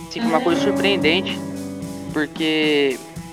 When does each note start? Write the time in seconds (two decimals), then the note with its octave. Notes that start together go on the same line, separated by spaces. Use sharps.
0.19 A#3
0.29 B3
0.39 C4
0.49 G2 D3 G3 C#4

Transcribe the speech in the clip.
Sim, foi uma coisa surpreendente. Porque